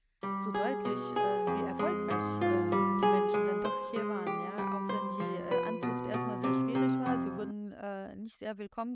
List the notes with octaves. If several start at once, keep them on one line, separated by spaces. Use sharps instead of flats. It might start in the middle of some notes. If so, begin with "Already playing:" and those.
G3
G#4
B2
G#4
F2
G#3
G#2
F4
G3
G#4
G#3
C5
G#3
G4
G3
C5
F3
B4
B2
B2
C3
C3
F2